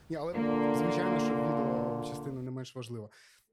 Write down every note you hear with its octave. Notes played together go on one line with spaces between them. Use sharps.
A#2 D3 A#3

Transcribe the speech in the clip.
Ні, але звичайно, що відео частина не менш важлива.